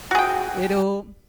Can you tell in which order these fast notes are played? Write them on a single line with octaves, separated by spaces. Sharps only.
F#4 G#4 G5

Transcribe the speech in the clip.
Pero